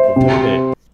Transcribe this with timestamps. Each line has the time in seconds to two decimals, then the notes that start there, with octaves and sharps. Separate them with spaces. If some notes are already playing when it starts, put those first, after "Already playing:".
Already playing: C5 E5
0.16 C3